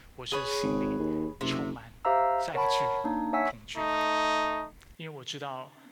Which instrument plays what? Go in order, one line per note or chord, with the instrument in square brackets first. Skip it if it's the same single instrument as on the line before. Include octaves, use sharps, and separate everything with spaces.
[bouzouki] G#4 B4 C#5
[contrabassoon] G#1
D#2
[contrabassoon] F#1 [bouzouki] C3
[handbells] G4 C5 E5 F5 A#5 E6
A#4 C#5 F#5 A5 B5
A#3 D4 D#4
C#5 E5 F#5 G#5 E6 B6
[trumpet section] A3 D#4